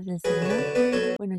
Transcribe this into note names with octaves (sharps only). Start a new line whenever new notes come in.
F#3 G#4 B4
D3 C#5
B4 D5
D3
B3 B4 D5
F#3 A4 C#5